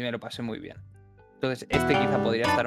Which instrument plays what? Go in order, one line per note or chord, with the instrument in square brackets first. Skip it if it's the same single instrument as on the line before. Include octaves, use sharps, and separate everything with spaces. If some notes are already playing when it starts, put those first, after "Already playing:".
[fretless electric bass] E2 B2 [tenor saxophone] E4 [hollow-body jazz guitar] F#4 [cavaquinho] F#5
[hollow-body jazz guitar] C#2 F5 G5 [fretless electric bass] G#2 [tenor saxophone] G3
[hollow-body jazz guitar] F#2 D#4 [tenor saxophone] D4 [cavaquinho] B4 A5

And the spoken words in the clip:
me lo pasé muy bien. Entonces, este quizá podría estar